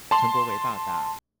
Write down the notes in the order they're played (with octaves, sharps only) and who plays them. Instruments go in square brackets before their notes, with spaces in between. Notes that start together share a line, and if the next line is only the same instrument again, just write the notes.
[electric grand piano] A5 C6